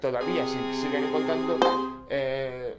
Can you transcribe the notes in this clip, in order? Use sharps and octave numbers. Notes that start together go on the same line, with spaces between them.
C3 G#4
C5